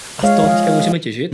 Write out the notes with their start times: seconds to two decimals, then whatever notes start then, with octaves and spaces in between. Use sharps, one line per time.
0.23 G#3 C#5 F5
0.44 F3 D#5 F5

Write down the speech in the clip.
a z toho teďka můžeme těžit.